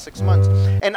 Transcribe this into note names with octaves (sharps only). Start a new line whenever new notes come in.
G2